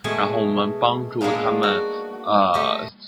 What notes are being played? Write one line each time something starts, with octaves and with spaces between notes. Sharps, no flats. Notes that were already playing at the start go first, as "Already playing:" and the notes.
B2 G#3 A3 G#4 G#5
G#3 A#3 B3 D4 D#4 F4
F#4
A3 G4 D#5